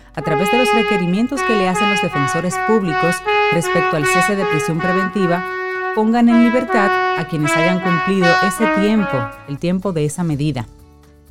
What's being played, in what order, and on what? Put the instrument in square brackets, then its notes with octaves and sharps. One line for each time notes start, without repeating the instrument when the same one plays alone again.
[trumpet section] G#4
F#4
G#4
F#4
F#4
F#4
G#4
F#4
F#4
G#4
F#4
F#4
E4
F#4
E4
F#4
F#4
D#4
C#4